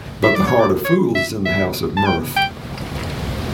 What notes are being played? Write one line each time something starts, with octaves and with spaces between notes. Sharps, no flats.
E5
D5
C#5
D5
C#5
E5
E5
A5
G5
G5